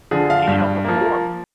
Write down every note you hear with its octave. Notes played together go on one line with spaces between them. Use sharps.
D3 F3 G#4
F5
G2
F3 A#3